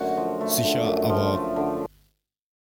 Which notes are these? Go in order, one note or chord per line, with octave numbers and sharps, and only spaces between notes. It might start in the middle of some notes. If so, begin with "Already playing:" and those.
Already playing: F#2 D3 A3 F#4
F3
A3
D3
F#2
F3
A3
D3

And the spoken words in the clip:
sicher, aber